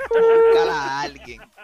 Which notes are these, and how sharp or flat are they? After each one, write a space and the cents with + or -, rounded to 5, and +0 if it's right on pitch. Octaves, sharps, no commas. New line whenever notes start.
A#4 -40